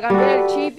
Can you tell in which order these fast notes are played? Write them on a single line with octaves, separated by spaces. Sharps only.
G3 F#4 A4 B4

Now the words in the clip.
cambiar el chip